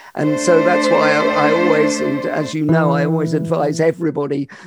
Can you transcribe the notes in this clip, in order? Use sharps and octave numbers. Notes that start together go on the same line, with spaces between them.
A3 D4 C5
E3